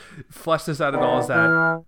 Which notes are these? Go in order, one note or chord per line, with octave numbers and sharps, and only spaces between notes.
D#3 B3 D5
E3 F6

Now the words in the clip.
flesh this out at all is that